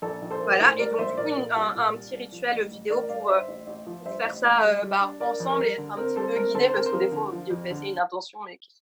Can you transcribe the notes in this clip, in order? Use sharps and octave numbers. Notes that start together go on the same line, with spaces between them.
A#1 A4
A#1
A4 C5
A#3
A2 A4 C5
G3 A#4 D5
A#1 C5 E5
A#2 A#4 D5
A#2
C2
A#2
C2
C2
F3
A1
A1
A1 A#4 D5
G2 D5 F5
G2 C5 E5
A1
A1
F3
G2 C5 E5
A1
A1
G3
G3
D4
D4 A#4 D5
F2
A#4
G3
D3
C4 A#4
G3 A4 C5
C4 A#4
D3 A4 C5
C5
C4 A#4
C5
F3 A#4
D3
F3
F2
D3